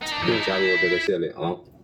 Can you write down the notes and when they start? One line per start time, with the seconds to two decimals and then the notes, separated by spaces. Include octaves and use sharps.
0.02 D#4
0.12 D4
0.22 D#4
0.31 E4
0.41 D#4
0.51 E4